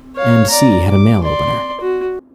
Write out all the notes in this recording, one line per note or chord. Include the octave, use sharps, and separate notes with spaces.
C#5 F5
D5 A#5
D6
D5 C6
F#4